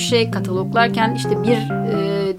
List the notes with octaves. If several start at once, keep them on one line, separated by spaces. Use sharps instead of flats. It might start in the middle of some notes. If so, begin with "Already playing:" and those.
Already playing: F3 F5
A#2
G3
C#3
G3
C3 G#5
F3 G#4
G#4
C#3 G5
G3 F5
E3 E5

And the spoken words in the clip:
şey. Kataloglarken işte bir e,